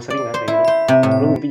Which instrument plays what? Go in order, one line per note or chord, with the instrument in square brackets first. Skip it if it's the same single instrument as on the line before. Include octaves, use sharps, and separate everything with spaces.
[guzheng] D5
C5
E4
C5
C3
A2